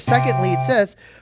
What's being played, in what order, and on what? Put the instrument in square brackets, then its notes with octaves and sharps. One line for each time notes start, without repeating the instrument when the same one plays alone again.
[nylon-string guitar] C3 [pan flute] G5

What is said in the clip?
Secondly, it says,